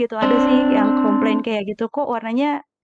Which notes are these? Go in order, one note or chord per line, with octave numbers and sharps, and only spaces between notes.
C4 D4